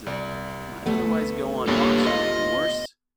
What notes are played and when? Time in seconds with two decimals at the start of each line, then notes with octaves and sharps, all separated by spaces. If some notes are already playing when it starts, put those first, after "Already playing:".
0.06 C2 D5
0.86 D2 A3 B3
1.67 A#1 G2 A#2 A#3 G4 C#5
2.06 F4 D#5